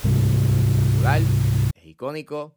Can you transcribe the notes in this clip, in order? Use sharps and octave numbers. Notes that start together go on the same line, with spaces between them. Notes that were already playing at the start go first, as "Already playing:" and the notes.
C#2 G#2 C3 G3